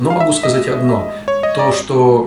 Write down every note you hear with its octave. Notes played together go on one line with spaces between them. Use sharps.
F5
E5
D#5
C#5
D#5
D5